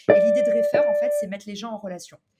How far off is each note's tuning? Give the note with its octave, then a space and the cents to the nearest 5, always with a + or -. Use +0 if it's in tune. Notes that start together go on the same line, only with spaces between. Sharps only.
D5 +5
D5 +5